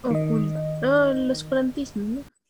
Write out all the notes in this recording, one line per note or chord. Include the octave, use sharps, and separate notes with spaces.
D#3 D#5